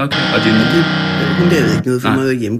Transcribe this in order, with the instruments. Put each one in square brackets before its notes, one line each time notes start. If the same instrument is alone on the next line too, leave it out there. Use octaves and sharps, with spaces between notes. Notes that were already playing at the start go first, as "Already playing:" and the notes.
[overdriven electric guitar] F#2 D#3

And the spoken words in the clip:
Okay, og din mor? Og det, øh, hun lavede ikke noget for Nej. mig hjemme.